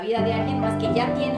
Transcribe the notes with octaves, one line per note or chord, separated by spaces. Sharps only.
G2 D3 G3 E5
G5
E5
E2 E3 G3 E5
D5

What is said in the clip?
vida de alguien más que ya tiene